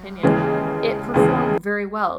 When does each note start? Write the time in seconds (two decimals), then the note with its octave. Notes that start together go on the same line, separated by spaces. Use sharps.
0.23 D#2 C#3 E3 G#3
1.14 D#2 C#3 E3 G#3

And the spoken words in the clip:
opinion, it performed very well.